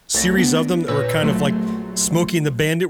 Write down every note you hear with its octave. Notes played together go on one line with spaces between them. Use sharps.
C2 A3 C#5 A6 A#6
B3 D4
A#2 B4 C#5 E6 G6 A#6
A#1 F#3 A3 C6